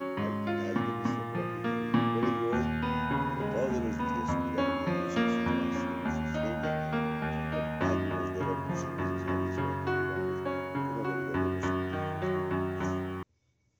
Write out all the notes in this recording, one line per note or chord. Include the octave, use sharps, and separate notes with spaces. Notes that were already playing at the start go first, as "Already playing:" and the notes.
Already playing: F#3 C#4
G#2
F4
A#2
A#2
F3
A#3
A#2
A#2
D#2
B3
C#3
G#3
D#2
B3
F2
C#4
F3
A#3
F2
C#4
D#2
D#4
D#3
A#3
D#2
D#4
F#2
F#2
C#3
F3
F#2
F#2
C#3
F#4
F#3
C#4
C#3
F#4
F#2
F#2
D#3
F#3
F#2
F#2